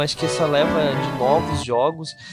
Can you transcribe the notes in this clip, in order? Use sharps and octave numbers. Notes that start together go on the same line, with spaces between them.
F#4 A4 B4 C#5 D#5
G3 A#3 C#4 D4 E4 C5
C3 E3 C#4 D#4 A4
D3 G#3 A3 F4 B5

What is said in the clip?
Acho que essa leva de novos jogos